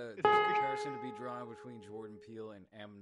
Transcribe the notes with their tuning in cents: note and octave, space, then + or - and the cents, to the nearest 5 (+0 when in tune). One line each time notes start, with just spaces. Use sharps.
G#4 +20